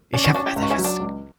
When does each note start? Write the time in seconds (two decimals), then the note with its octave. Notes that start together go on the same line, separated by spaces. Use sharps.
0.13 C#4 D4
0.24 D4 F#4
0.35 C#4 D4 F#4
0.46 E4 G4
0.56 C#2
0.63 F#4
0.70 C#4 E4
0.78 F#3
0.85 D4
1.00 C#2